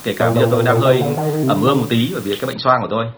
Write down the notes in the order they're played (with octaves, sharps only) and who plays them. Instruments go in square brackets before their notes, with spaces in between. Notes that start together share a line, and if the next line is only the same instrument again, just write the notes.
[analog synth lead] A#2
A#2
A#2
A#2
C3
D3
D#3
D3
D#3
C3
D3
D3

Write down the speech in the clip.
Kể cả bây giờ tôi đang hơi ẩm ương một tí bởi vì cái bệnh xoang của tôi.